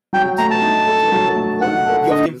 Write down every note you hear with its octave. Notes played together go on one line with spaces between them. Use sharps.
F#3 G5
A3 A#5
A5
D#4
A4
F#3
A3
D#4 F#5
A4
D3 D#5